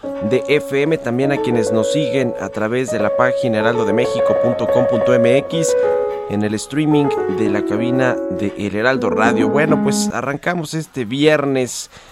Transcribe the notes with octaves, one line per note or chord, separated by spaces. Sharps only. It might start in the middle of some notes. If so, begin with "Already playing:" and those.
C#4
D#4
A4
B4
C#5
B4
D#5
C#5
A4
A4
C#5
C#5
C#5
D#5
C#5
D#5
C#5
D#5
C#5
D#5
C#5
D#5
C#5
C#5
B4
B4
G#4
A4
G#4
F#4
E4
C#4
B3
A3
G#3
G#3
G#3